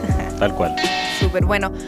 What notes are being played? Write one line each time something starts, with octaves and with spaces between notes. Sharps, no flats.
F#5
D#4 A4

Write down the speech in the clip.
tal cual. Súper bueno.